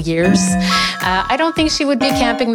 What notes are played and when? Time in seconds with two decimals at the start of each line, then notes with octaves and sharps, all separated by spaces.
0.23 F#3 F5 A6 D#7
0.70 C#6 E6 G#6
2.01 C#4 D#5 G5